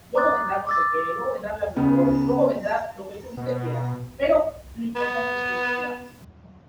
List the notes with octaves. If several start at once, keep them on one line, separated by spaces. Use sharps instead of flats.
D5 A#5 D6 D#6 F#6 A6
D6 E6 A6
C#3 B3
B2
B3